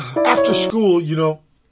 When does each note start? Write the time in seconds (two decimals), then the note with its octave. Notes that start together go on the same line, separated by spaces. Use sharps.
0.16 E4 D5
0.37 C#5
0.49 F#3